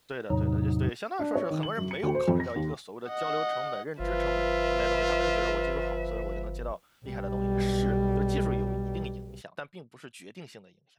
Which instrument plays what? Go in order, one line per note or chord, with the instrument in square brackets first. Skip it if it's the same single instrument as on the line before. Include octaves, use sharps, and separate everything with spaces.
[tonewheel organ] E2 A2 C3 F#3 D#4
[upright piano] D4
C#5
D#3
F#7
F#2
C#7
D2
C5
F2
A#6
D#2
[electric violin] D#5 F#5
[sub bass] G1 [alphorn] F3 [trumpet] F4 [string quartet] B4 E5
[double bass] B1 G3